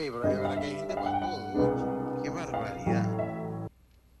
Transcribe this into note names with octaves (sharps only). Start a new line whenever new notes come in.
G2 D3 G3 D#5
F5
E5
E5
F5
F#5
G5
F#5
C2 B2 G#3 B3 D4
F5
A1 A2 F#3
E5